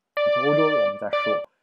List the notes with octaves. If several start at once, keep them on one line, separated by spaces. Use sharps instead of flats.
D5
D5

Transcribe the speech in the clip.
就欧洲，我们在说，